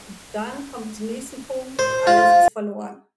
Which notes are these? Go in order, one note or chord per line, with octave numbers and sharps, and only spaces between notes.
C5
F4